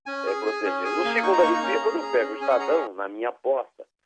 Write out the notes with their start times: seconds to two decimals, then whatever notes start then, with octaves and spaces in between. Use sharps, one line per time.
0.06 C#4 G#5
0.27 G#4
0.46 G#4
0.64 C#4
0.85 G#4 G#5
1.04 A#3
1.23 D#4 C#6
1.33 A#5
1.43 A#3 C#6
1.53 A#5
1.63 C#4
1.82 G#4
2.02 G#4
2.22 C#4
2.41 C#4 G#5
2.50 F#5
2.60 G#4 A#5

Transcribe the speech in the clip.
é, protegê-los. O segundo arrepio quando eu pego o Estadão na minha porta